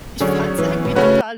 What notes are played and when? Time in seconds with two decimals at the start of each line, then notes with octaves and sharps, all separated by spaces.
0.20 D3 F#3 C#4 G#4 C#5
0.58 E3
0.85 B2
0.95 C#3 A3 C#4 F#4 B4